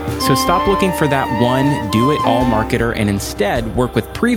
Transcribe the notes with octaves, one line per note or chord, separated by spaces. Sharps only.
C4 C6
D4
A#5
D4
C6
C4 A5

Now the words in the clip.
So stop looking for that one do it all marketer and instead work with pre